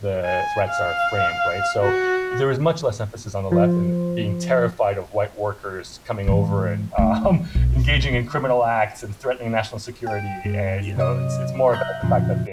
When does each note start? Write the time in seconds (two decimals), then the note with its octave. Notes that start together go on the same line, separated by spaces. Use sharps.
0.25 G#5
0.68 F5
1.81 F#4
3.52 F3 C5
6.27 G#2 E3
6.98 A3 D#4
7.24 C2
7.55 B1
8.13 D3
10.07 G5 D7
10.45 G2 G#3
10.96 C3 F#3 C#5 D#5 D#6
11.72 E5 A#5 F#6 G6 A#6
12.02 F2 A#2 C#3 F3 F#3